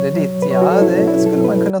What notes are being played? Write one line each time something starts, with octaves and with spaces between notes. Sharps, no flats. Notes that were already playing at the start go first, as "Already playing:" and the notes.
Already playing: F#3 C#5
F#3
B4
F#3 C#5
F#4
A4
E4
F#3 C#4
E4
F#3 A4
B4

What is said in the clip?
det ditt? Ja, det skulle man kunna